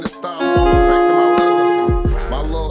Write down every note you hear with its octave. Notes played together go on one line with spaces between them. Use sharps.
C#4 F4
G#4